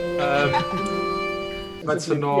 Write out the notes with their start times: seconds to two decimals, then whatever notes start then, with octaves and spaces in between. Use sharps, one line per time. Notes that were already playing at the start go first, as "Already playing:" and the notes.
Already playing: F3 C5
0.34 D5
0.78 G3
0.88 F3
0.97 G3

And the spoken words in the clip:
Ehm wat se naam?